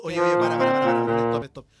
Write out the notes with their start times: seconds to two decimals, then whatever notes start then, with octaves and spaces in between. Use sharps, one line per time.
0.15 F3
0.37 A#2
0.60 C4
0.83 A#2
1.06 A#2